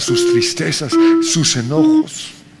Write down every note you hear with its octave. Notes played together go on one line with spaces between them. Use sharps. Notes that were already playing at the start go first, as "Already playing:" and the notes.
F4
E4
D#4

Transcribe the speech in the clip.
sus tristezas, sus enojos